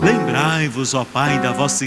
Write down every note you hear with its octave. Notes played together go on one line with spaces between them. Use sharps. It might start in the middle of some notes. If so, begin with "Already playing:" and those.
E3 A3 C4 F#4
G3 C4 F#4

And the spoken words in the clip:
Lembrai-vos, ó Pai, da vossa